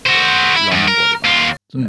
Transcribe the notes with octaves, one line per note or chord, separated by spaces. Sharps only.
F#4 C5
E4
E2
A#4
D#2 F4